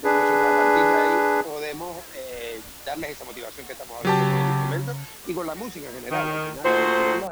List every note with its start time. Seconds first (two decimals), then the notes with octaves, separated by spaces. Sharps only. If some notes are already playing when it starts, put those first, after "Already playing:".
0.04 D4 G#4 B4
4.05 C#3 F#3 G4 A5
6.10 D#3
6.63 A#2 A3 F#4 C5